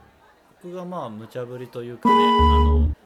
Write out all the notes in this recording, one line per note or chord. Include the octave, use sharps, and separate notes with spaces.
A#3 G#4 B5
D2